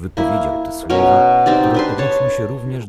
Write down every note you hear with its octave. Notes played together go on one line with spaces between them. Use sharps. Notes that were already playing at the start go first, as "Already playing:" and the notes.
A#3 E4
B2 C#4 F#4 A#4
C4 D#4 G4 D5
D4 B4 C6
C#5 A5